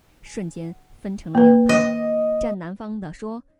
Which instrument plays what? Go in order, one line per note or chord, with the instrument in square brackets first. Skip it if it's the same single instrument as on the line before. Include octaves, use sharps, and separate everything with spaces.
[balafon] A#3 B4
[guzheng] D#5